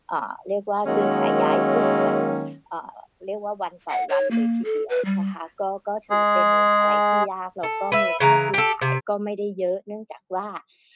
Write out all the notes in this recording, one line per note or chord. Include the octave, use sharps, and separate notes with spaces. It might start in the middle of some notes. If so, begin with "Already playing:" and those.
D#3 F#3 G#3 A#3 C#4
F#5
C#5
A#3
A4
B4
G3
G#3 G#4
A4
B4 E5
C#3 E3 A#5
G4 A4
C3